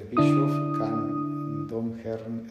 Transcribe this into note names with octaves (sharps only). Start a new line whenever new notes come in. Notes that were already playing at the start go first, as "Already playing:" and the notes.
D3 D4 E4 D#6